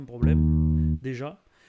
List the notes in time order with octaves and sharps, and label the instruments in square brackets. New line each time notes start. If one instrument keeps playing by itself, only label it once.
[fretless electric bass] D#2